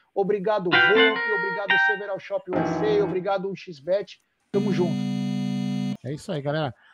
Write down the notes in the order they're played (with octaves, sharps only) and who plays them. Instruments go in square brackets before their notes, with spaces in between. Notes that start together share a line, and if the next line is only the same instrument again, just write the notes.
[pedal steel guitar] F4 F#4 B4 F5 G5
C4 A4 C5 F#5
A#4
G5 A#5
[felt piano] A#1 F#2 D#3 E3
[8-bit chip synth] C#3 G3 B3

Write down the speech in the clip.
Obrigado, Volpe. Obrigado, Several Shop USA. Obrigado, XBet. Tamo junto. É isso aí, galera.